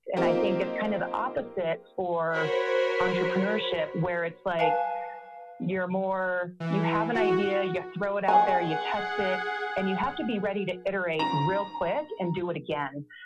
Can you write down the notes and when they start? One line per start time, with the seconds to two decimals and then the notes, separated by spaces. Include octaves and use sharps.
0.16 A#3 C4 D#4 F4 G4 C5
2.33 F#4 A#4 C5 C#5 B5
4.59 B4 F5 G#5 A5
6.60 E3
7.14 F#4
8.28 G#4 F#5 G#5
11.19 A#5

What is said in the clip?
And I think it's kind of the opposite for entrepreneurship, where it's like you're more, you have an idea, you throw it out there, you test it, and you have to be ready to iterate real quick and do it again.